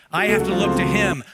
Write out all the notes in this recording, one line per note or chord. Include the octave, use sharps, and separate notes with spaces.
F#4
C#2 A3 A4
F#3 F#4
C#2
F3 F4
C#2 C4 C5
C#2